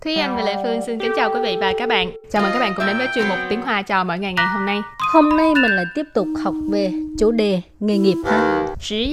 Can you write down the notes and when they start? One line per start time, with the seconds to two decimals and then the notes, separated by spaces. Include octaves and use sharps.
0.16 G3 F#5
1.00 G4 A4
2.36 F3 F4 D#5
2.80 A#2 E5 G5
3.19 F#3 B3 C4
4.37 A#5 D6 F#6 A#6 B6
5.00 C6 D#6 D#7
5.31 B5
5.55 F#6 A6 E7 F7
5.68 G6
6.17 D#4
7.92 E4
8.25 D#2 B4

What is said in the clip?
Thúy Anh và Lệ Phương xin kính chào quý vị và các bạn. Chào mừng các bạn cùng đến với chuyên mục Tiếng Hoa cho mỗi ngày ngày hôm nay. Hôm nay mình lại tiếp tục học về chủ đề nghề nghiệp ha. Ừ,